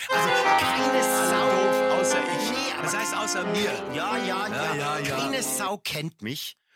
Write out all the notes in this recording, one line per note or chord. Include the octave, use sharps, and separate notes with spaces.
C3 G#4 C5
F3 G4 B4
F2 D#4 G4
F2 C4 D#4
C3 G#3 C4
F3
F2
F2
C3
F3
F2
F2
C3 B3 D4
F3
B3 D4
F2
C4 D#4
F2
C3 D4 F4
F3
F2
F2
B3
C3 G#3
F3
G3
F2
F2 B3 D4
C3 G3 B3
F3
F2 G#3
F2
C3 G#3
D#3
D2
D2
C3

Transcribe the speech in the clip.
Also keine Sau. Alle doof, außer ich. Nee, aber das heißt außer mir. Kein, ja, ja, ja, Ja, ja. Keine Sau kennt mich.